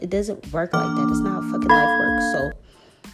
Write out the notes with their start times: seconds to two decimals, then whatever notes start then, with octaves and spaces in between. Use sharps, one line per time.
0.73 E3 A#3 D4 D6 F6
1.69 A4 F5 B5 G#6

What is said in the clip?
It doesn't work like that. It's not how fucking life works. So